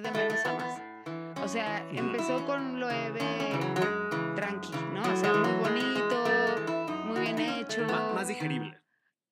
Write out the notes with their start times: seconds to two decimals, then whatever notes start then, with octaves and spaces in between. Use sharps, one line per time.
0.04 B3
0.13 A2 A3
0.30 A3
0.44 E3 B3
0.59 B3
0.76 A2
1.06 E3
1.36 F#2 C#4
1.66 E3
1.97 F#2 F#4
2.18 E4
2.28 E3
2.38 C#4
2.58 E2
2.90 C#3 E3
3.20 E2 C#4
3.40 C#4
3.51 C#3 E3
3.61 F#3
3.76 F#3
3.81 F#2 G#3
4.11 C#3 E3
4.42 F#2
4.72 C#3 E3
5.04 A2 F#3
5.24 G#3
5.34 E3
5.44 F#3
5.64 A2 G#3
5.80 G#3
5.95 E3 G#3
6.11 A3
6.25 F#2 A3
6.47 G#3
6.57 E3
6.67 E4
6.87 F#2 D#4
7.16 E3 F#4
7.26 E4
7.37 D#4
7.48 G#2 C#4
7.69 A3
7.78 D#3
7.89 B3
8.09 G#2
8.40 D#3